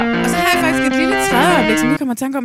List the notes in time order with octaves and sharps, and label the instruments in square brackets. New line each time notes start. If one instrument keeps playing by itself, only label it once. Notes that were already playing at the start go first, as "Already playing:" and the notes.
Already playing: [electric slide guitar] A#3
F3
F4
C3
C4
C4
G4
F3
D#4
D#3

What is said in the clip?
Og så har jeg faktisk et lille tredje øjeblik, som lige kommer i tanke om